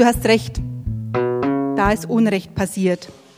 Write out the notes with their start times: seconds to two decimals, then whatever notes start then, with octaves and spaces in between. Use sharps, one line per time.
0.15 B2
0.57 B2
0.86 A2
1.14 B2
1.42 C#3
1.85 E3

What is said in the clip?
du hast recht, da ist Unrecht passiert.